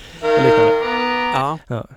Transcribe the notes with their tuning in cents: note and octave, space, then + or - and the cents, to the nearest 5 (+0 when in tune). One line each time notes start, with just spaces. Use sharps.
D#3 +0 A#4 -25 F5 -35
B3 +0 A#5 +0 D6 +0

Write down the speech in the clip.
Och liknande. ja, Ja.